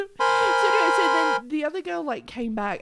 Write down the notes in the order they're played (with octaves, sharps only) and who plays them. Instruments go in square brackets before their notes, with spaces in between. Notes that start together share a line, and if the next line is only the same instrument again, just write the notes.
[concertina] A#4 C5 G#5 B5 C6